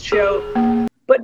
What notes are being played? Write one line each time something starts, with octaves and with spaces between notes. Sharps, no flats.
G#4
A#3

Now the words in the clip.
show. But